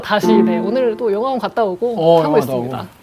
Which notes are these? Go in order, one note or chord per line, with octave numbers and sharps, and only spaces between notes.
F3 A3